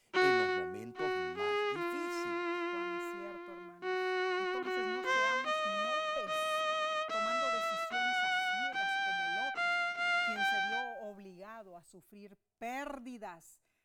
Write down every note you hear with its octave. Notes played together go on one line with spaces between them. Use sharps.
F#4
F#4
G#4
F4
F#4
F#4
C5
D#5
D#5
E5
F#5
G5
F5
F5
G5